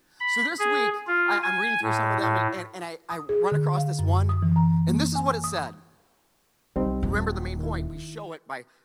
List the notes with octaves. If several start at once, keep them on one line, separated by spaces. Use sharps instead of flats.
B5
G#4
F4
G#5
A2
A2
D#6
G#4
D3
F5
F#2
D#6
E3
A#5
A#3
G#5
D#6
B1 G3 C4 D#4
D#1
D#3 E4